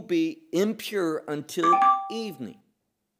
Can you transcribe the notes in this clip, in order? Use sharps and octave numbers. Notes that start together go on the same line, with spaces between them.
D6
G5
D6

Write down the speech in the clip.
be impure until evening,